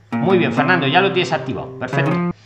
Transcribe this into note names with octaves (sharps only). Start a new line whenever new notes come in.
A#2
A#2
C3
C#3
D#3
F3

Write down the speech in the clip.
Muy bien, Fernando, ya lo tienes activado. Perfecto.